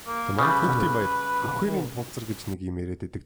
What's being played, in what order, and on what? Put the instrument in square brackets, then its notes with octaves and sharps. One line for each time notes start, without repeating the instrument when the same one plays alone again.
[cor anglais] A#3
[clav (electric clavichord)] C#3 G3 [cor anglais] B4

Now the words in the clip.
Тэг манад ч Хүүхдийн баяр. Бүхэрийн бузар гэж нэг юм яриад байдаг.